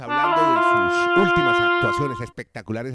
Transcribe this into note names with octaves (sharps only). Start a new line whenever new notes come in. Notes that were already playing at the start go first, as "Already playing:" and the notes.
D4
F4
E4
F4